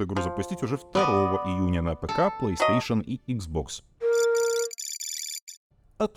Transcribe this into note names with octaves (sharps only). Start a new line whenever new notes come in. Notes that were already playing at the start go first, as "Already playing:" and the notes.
F3
B3 D5 D#5
A4
F#3 D#5
A#4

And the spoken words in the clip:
игру запустить уже 2 июня на ПК, PlayStation и Xbox. От